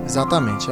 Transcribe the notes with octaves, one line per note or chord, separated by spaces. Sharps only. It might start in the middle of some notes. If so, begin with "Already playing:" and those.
Already playing: F2 D3 F3
C6
D6
F6
D6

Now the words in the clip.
Exatamente.